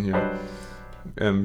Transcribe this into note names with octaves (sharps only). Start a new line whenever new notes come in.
F#3 G3 D4 B4 C5 D#5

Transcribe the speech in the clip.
hier? Ähm,